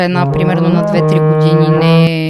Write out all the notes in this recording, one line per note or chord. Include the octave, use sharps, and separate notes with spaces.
C#3
D#3
E3
G#3
D#3
E3